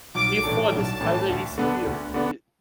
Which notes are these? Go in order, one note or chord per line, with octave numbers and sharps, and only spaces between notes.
B1 D6
A2 E3 D4 A4
B1 A5
A2 E3 D4 A4
D2
D3 B3 D4 A4
D2
D3 B3 D4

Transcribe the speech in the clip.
E foda-se, faz aí e se vira. E